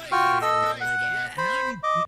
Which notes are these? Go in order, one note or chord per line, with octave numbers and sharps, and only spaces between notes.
F4 F#4 G5 C#6 F6
A4 D#5 E6
F#5
C5 B5
D#5 D6